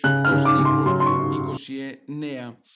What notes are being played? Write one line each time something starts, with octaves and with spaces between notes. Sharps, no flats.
C#3 F#6
F6
C#3
D6
C#3
C6
F#3 C6
C6
C#6